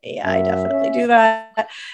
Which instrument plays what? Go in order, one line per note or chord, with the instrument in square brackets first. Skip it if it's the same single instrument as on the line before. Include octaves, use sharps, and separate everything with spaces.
[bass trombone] F#2 [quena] E5
[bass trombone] C#4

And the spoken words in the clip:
Yeah, I definitely do that.